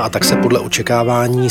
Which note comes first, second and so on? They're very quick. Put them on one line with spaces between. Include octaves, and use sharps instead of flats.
F#3 C4 D4 G3